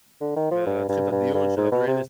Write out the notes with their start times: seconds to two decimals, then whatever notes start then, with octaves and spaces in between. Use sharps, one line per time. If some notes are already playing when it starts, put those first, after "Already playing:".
0.21 D3
0.36 D#3
0.51 F3
0.66 G2
0.89 G2
1.11 G2
1.34 G2
1.57 G#2
1.72 B2
1.87 C3